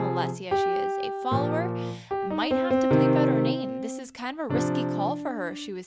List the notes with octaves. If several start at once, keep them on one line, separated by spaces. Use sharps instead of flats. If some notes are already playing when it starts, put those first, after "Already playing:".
Already playing: C3 F3 G#4
G4
A#2 F3
G4
D#4
C4
C4
C3 D#3
C3 F3 D4